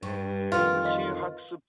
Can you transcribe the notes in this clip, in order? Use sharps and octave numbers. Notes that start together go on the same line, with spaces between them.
G2 C#6
F2 D3 D#3 F4 B4
D#5 F5 C6